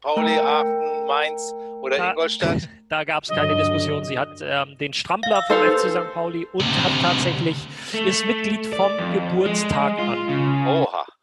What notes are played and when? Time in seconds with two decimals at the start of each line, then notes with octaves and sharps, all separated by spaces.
0.16 A3 A#4 G5 A#5
3.29 G2 D3 F#3 D#5
5.23 F5
5.36 E6
5.50 D#4 A4 B4 C5
6.60 D2 C3
7.94 A3
8.73 D5
8.98 F2
9.45 G#3
9.99 F4
10.29 C#3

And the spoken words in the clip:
Pauli, Aachen, Mainz oder da, Ingolstadt? Da gab es keine Diskussion. Sie hat ähm, den Strampler vom FC St. Pauli und hat tatsächlich, ist Mitglied vom Geburtstag an. Oha.